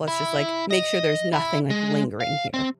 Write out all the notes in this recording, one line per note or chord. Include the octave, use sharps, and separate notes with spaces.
E4
D#5
E4
G#3
F5
C4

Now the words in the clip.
Let's just like make sure there's nothing like lingering here.